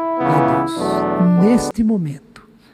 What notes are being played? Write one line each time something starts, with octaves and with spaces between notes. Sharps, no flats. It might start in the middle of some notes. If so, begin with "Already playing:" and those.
Already playing: E4
C#2 C#3 E3 B3
E2 B2 F#3 A3 D4
D2 D3 G#3 B3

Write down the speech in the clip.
a Deus. Neste momento,